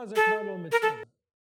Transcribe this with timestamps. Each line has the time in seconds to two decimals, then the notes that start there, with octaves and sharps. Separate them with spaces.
0.16 A4
0.72 A#4
0.82 A4